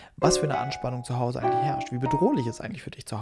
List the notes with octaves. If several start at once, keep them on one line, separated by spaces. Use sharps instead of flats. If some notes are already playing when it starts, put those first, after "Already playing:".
D4 F#4 C5
E5 F#5 G#5
D4 E4 F#4 G5
D#4 D#5 A#5